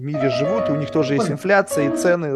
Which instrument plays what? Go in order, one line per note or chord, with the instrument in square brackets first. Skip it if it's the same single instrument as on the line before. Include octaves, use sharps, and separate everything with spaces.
[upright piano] D#5
E5
D#5
C#5
D#5
D#5
C#5
E4
D#4